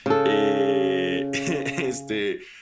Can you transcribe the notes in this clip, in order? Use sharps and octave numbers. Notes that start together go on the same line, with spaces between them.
C#3 A4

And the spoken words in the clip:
Eh, este.